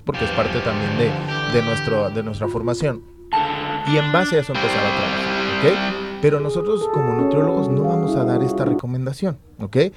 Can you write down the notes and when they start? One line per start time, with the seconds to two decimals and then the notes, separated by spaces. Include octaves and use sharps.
0.14 E2 G2 F3 G4
0.68 D3 E3
1.29 G4
2.44 F4
3.33 C#2 D3 A5
3.88 D4
4.55 G3 C4
6.39 G#4
6.81 A4
6.93 F#4
7.19 C#4
7.38 F#4
7.56 G3
7.70 G#4
7.84 F5
8.08 E4
8.22 F#4
8.45 F4
8.66 D4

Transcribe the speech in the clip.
porque es parte también de, de, nuestro, de nuestra formación. Y en base a eso empezar a trabajar, ¿ok? Pero nosotros como nutriólogos no vamos a dar esta recomendación, ¿ok?